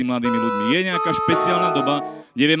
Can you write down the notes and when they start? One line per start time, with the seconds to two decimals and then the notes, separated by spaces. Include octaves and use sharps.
0.25 B4 E6
0.93 A4 D#6
1.32 D#3 A3 F#4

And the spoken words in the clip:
mladými ľuďmi. Je nejaká špeciálna doba, neviem,